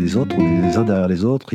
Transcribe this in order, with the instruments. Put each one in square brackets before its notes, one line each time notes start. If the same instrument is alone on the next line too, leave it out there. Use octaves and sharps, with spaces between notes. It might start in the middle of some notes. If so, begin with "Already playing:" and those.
Already playing: [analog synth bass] G2
[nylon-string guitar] C#4
F4
E4
F4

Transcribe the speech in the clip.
des autres, on est les uns derrière les autres.